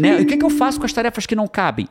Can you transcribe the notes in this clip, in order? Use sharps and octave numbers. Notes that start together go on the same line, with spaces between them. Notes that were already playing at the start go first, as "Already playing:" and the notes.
D4
F4
D4